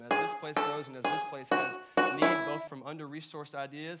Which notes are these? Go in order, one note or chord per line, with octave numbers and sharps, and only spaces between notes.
G#4
A4
G#4
F#4
F#4
E4